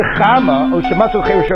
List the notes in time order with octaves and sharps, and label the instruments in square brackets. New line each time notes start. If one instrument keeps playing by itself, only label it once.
[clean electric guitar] E2
C4
F#5
A4